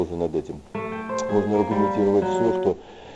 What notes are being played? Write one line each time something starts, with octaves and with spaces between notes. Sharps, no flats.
A3
G5
C5
G#4
A#3
G3
F#3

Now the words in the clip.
уже над этим. Можно аргументировать все, что